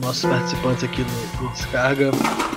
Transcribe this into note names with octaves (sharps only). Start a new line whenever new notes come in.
F3 B4 C5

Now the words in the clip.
nossos participantes aqui do, do Descarga.